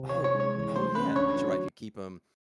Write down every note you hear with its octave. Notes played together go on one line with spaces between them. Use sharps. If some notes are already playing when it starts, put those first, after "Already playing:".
Already playing: C3
C#5
C3
C#5
G#3
C#5
E3
A3 C5
C#4 B4
D3 C#5
F#3